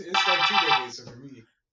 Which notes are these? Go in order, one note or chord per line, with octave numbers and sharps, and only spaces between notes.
G5 A5 B5 D6 E6